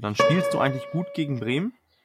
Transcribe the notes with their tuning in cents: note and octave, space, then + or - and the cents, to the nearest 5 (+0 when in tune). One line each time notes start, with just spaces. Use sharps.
C#5 +35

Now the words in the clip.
Dann spielst du eigentlich gut gegen Bremen.